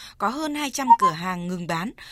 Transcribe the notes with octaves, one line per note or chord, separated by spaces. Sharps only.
A#5
C6